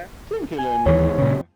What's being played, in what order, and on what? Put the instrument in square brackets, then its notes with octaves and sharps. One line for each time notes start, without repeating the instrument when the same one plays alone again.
[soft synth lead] G#5
[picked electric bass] D#2 E3 [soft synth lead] C#5
[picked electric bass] A#2 C#3